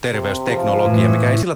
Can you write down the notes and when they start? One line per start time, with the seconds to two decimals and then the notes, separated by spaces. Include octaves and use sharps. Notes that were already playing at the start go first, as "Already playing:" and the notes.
0.11 C3
0.48 F3
0.86 A2 E3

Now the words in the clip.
terveysteknologia, mikä ei sillä